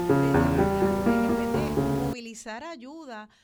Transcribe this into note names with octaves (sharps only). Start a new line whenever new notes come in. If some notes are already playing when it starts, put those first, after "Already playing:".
Already playing: F3
C#3
E2
G3
G3
A#3
A#3
D2
C#3